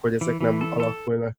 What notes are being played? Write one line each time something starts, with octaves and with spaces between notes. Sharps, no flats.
E3
E3
A4
A4